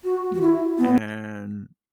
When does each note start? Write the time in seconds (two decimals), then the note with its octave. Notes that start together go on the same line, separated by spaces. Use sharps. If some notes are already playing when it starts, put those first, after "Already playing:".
0.04 F#4
0.34 F#4
0.41 E4
0.78 B3